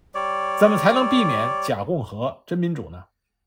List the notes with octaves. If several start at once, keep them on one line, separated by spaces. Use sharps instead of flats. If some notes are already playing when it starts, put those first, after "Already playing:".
G3 C#5 D5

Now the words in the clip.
怎么才能避免假共和真民主呢？